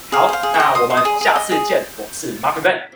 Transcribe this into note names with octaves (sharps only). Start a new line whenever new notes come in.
G#4 F5
C5 F5
G#4
G5
D#5
C5 D#6
C5
D#6
G#4
G#4
D#5
G#4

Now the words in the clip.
好，那我们下次见，我是 Mark Ben，